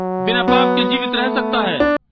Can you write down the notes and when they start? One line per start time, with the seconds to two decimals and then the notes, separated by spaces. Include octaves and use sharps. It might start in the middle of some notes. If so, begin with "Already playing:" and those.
Already playing: F#3
0.48 B3
1.14 A3
1.80 D4